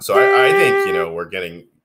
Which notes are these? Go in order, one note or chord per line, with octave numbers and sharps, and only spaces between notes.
G4